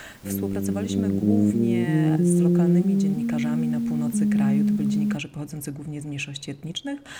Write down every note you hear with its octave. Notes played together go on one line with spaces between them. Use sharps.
G2
G2
G#2
A#2
D#3
F3
G3
A#3
G#3
G#3